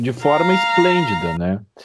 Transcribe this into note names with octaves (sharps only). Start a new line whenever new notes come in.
F5 A#5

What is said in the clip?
de forma esplêndida, né?